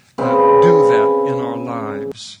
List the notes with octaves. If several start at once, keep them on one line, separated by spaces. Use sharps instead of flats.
C#3 G#3 C4 B4